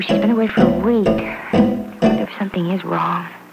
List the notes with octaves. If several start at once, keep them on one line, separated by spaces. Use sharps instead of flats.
E3 G#3 C#4 E4
C#2 C#3 E3 B3
A1 A2 E3
A1 G#2 E3 B3
E3 A3 D4 F#4